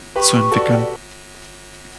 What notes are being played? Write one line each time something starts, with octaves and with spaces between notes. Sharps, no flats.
G4 B4 C#6
C#6
F#4 A4 D5
G5